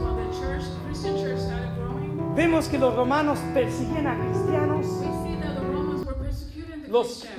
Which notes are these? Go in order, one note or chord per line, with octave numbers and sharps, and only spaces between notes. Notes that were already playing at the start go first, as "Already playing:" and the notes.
Already playing: F#1 B3 E4 F#4
F#2
E3
A1
G3 G4
G2
C3
F#1
F#1 E4
E2
F#3 E4
E2
E2
B2
A3 E4
E4
A2 F#4
G4
A2 F#4
F#3
A3 E4
E2
E2 F#4